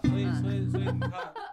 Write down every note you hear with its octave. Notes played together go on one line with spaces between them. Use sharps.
F#2 B2 B3 D4